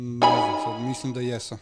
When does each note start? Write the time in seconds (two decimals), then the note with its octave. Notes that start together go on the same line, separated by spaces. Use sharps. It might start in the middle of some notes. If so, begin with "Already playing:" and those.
0.22 D#4 G#5 B5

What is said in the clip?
ne znam, sad mislim da jesam.